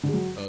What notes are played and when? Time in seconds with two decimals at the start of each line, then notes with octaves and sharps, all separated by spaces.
0.03 D3
0.08 G#4
0.14 F#3